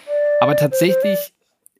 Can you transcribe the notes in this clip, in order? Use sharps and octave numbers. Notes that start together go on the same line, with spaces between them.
D5
C5
C5
D5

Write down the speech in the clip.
Aber tatsächlich,